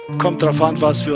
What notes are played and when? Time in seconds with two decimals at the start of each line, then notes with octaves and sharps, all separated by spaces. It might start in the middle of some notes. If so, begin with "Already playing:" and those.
Already playing: A#4
0.09 D3
0.24 A3
0.40 D3
0.56 A#2
0.72 F3
0.89 A#2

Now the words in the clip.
Kommt darauf an, was wir